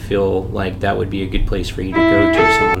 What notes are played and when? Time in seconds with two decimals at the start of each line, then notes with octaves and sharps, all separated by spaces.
1.94 E4
2.35 A4